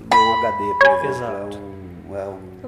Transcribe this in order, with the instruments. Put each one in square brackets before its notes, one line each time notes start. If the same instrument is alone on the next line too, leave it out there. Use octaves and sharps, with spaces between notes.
[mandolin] B5
[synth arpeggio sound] C#5 G#5